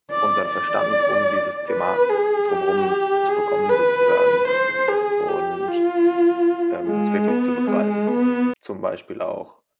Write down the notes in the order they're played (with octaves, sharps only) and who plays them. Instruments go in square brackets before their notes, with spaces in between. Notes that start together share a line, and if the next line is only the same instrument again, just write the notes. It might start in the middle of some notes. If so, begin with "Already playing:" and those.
[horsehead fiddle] D5
D5
B4
G#4
G4
G#4
B4
C5
G#4
G4
F4
G#3
B3
G#3
B3